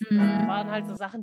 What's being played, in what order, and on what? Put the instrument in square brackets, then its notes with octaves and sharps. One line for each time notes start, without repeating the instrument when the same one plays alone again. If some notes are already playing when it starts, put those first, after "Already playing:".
[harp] E3 G#3 A#3 E4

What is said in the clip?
mhm. das waren halt so Sachen,